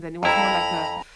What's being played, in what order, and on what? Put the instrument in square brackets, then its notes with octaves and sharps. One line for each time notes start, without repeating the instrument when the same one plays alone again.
[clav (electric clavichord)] F2 E4 [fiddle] A#5 B5